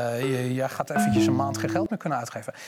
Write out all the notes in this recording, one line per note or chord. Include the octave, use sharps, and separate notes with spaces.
G4
G#3
G#2 E4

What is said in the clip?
jij gaat eventjes een maand geen geld meer kunnen uitgeven.